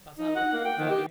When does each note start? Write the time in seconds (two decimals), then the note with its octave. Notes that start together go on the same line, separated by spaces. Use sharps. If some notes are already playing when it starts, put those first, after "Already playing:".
0.19 D#4
0.36 F#5
0.53 A#3
0.65 G5
0.79 D#3
0.90 G4